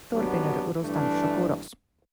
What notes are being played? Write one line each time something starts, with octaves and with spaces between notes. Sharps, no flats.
G#1 F#3 B3 D4 G4
G2 E3 A3 D4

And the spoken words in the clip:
Turpina Rustams Šukurovs.